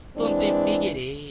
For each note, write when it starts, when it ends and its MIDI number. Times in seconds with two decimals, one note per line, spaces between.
0.17 0.96 52
0.17 0.96 56
0.17 0.96 60
0.17 0.96 62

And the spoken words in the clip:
သွန်သင်ပေးခဲ့တယ်